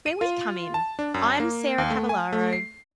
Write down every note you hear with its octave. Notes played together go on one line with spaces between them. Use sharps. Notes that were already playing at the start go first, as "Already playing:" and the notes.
D#7
F4
A5
D4
F#2
A#3
D#2
A3
G#5
A3
C7